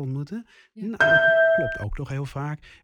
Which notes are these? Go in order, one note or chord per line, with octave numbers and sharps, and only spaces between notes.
E5 G6